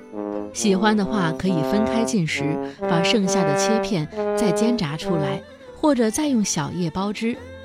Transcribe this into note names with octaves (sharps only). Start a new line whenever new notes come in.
G#2
A#2
C3
C3
C#3
G3
G3
G#3
G3